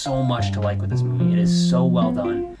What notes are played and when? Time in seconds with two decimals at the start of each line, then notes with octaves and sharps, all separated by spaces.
0.06 F5
0.39 G2
0.92 B2
1.20 F3
2.02 B3
2.25 F4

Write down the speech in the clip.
so much to like with this movie. It is so well done.